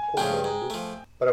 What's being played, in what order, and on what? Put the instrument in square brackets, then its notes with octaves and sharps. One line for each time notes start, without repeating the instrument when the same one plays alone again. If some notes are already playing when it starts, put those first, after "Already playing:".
Already playing: [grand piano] G#5
[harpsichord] C#3 F3 A3 D4 [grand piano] G5
[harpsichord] G#2
F3 A3